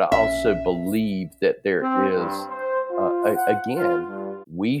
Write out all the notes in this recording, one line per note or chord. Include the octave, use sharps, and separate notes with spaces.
A#1 C#4 E5
C4
G2
C5
F4
F#5
F4
G2